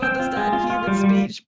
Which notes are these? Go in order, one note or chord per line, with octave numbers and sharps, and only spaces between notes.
C4 G5
F4
G#3
F4
F4
G3
G3